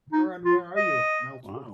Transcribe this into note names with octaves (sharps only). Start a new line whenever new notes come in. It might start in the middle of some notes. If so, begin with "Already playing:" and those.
D#4
F4
D#5